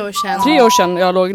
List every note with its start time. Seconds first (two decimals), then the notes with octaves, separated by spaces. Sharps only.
0.16 D6
0.27 G5
0.39 B5
0.50 F#5
0.62 B5